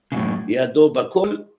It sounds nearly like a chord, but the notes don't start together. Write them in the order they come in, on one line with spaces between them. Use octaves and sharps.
C#3 F#2 A2